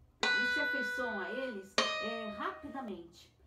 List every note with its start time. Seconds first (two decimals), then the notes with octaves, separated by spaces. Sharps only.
0.23 B4
1.78 D#5